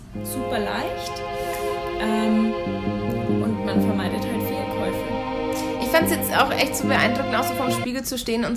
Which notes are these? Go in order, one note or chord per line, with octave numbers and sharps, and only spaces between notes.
G#2 F4 G#4 C5
G2
G#2
A#2
G#2
G2 C4 D#4 A#4
G#2
G2
G#2
G2
G#2 F4 C5 F5
A#2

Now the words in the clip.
super leicht ähm, und man vermeidet halt Fehlkäufe. Ich fand es jetzt auch echt so beeindruckend, auch so vorm Spiegel zu stehen und